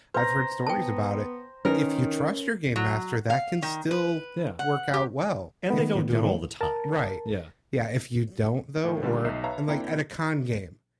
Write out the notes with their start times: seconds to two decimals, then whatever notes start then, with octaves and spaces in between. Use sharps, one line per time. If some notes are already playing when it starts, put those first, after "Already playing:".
0.14 B4 C5 A#5
0.67 B3 G5 A5
1.65 D#3 C#4 E4 A#4 B4
2.76 F#3
3.30 F5
3.62 D#3
3.91 B4
4.59 F#5
4.94 G4
5.70 D#3 A3 B3
6.61 A#4 A5
8.84 A2 D#3
9.03 D3 D#3 G3 A3 F4 A#4
9.24 B1 D#4 D#5 E5 C7
9.44 B4 C#5 E5 F5 A5 A#5
9.68 A#3 C4 D4 E4 G5 A#5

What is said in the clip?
I've heard stories about it. If you trust your game master, that can still Yeah. work out well. And they don't do it all the time. right. Yeah. Yeah, if you don't though, or and like at a con game